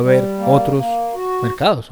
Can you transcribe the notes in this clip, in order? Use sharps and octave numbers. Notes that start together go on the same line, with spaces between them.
G3
A#3
A#3
F#4